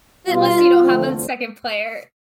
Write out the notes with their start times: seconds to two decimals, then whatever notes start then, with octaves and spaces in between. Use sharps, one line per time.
0.27 B2 G3 F4
0.84 E2 D3 F3 A3 C4